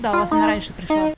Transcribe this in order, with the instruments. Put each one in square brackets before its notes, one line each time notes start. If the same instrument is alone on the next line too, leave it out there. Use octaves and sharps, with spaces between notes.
[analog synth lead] F4
D#4
D#4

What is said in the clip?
да, у вас она раньше пришла.